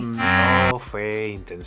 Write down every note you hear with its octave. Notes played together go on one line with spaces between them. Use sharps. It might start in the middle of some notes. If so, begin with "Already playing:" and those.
F#2 F#3 C4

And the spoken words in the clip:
Mm, oh, fue intenso.